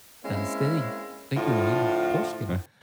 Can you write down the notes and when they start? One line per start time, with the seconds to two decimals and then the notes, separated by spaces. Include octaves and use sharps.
0.24 G#3 A#3 C4 C#4 E4
1.36 A2 D3 F3 F4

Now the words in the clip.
der er stadig regionale forskelle ja.